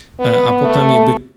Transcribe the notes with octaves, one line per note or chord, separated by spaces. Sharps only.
B3
A3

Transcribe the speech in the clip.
e, a potem jakby